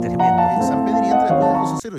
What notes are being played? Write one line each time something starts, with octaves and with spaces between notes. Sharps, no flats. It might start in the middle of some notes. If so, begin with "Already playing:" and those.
Already playing: A#2 F3 A#3
F#5 A#5
F5 A5
A2 A3 C4
F5 A5
D#5 F#5
D#3 F#3 C4 C#5 F5
F5 A5
A#5 C#6